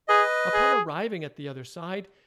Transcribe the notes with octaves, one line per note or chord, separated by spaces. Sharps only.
G#4 B4 D#5
G#4